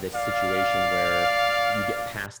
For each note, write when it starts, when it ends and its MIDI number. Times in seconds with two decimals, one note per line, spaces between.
0.14 2.09 74
0.14 2.09 77